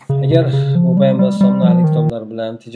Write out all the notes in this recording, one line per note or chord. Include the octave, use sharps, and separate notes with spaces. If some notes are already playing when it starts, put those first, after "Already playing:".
C#3
C3
C#3
F3
G3
G3
G3
F3
D#3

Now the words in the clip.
اگر bu payg'ambar alayhisalomni ahli kitoblar bilan